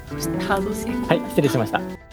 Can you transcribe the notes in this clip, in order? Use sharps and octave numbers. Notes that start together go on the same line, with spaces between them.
D3
E3
F#3
G3
A3
B3
D4
E4
F#3